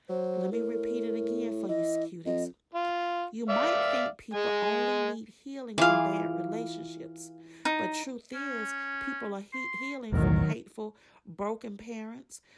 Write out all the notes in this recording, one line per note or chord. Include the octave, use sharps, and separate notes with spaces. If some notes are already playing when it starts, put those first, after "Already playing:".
F#3 C5
A2 A#4
E3 D#5
F2 D#5
F4
D5 E5 F5
G#3 G#5
E3 F4 G#4 F5 D6
D#4
C#4
C6
B1 E2 A2 D#3 F#3 A#4